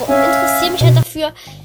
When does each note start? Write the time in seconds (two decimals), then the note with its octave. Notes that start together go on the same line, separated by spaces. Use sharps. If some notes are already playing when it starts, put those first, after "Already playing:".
0.09 C#4 E5 F5 G#5
0.81 B2